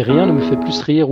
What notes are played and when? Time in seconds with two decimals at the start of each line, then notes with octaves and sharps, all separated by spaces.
0.09 E2
0.25 E2
0.41 E2
0.58 G#4